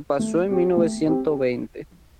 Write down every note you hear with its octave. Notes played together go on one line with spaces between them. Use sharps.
A3
C4 G4
A3
C4 G4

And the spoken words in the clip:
pasó en 1920,